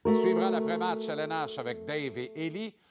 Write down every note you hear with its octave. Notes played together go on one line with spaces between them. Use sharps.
A3 F#4 A#4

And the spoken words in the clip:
Suivra l'après-match LNH avec Dave et Ellie.